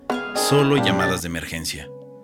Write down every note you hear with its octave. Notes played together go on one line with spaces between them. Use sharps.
B3 G#4 F5 G#5
C4 D4 G#4 A#4 D#5
E4
A#2 G3 A#3 C#4 D4 G4
B2 C#4 A6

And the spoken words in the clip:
solo llamadas de emergencia.